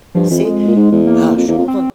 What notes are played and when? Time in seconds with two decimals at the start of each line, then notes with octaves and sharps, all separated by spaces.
0.15 G2 F3
0.30 F2 E3
0.45 F2 G#3
0.68 A#2
0.76 G#2
0.92 E2
1.06 A#3
1.37 F2
1.48 E2
1.58 F2
1.68 C4